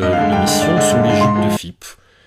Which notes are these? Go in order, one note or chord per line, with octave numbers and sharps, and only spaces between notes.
G2 D#5
F5
D3 G#3
G2 G5
D3 G#3
G2 D5
D3 G#3
G2
D3 G#3
G#2 C6
F3 G#3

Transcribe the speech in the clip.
l'émission Sous les jupes de FIP.